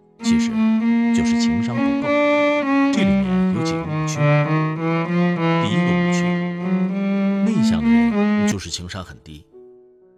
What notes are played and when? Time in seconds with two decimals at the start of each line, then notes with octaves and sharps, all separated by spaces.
0.22 A#3
0.53 A3
0.84 A#3
1.74 C#4
2.05 D4
2.66 C#4
2.97 G3
3.28 F#3
3.58 E3
3.88 D#3
4.18 D3
4.48 D#3
4.80 E3
5.09 F3
5.40 E3
5.71 F3
6.62 F#3
6.93 G3
7.54 A3
7.84 A#3
8.14 G#3